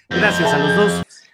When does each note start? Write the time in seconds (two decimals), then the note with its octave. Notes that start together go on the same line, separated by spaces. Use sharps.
0.11 G#1 F2 B3 G6
0.41 G#4 E5 A5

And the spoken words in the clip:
Gracias a los dos.